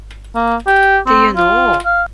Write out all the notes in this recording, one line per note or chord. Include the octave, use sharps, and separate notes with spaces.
A#3
G4
C4
F4
F5